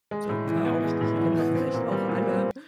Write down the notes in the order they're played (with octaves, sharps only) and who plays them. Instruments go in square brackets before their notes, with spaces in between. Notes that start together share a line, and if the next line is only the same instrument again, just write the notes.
[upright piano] G#3
A2
E3
B3
G#3
A2
E3
B3
C4
A#2
G3
A#2
C4